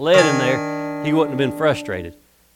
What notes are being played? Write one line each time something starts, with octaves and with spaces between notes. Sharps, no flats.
D#3 D4 G#5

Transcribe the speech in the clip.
lead in there, he wouldn't have been frustrated.